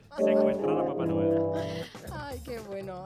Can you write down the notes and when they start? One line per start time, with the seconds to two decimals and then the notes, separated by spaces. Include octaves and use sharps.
0.19 G3 A3 D4 G4 C#5 D#5
0.60 G#2 D#3 C#4 F4 G#4 C5
0.99 G2 E3